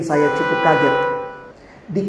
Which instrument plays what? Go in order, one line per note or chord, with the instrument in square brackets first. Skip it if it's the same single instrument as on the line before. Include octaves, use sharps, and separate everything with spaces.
[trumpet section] C4 G4 B4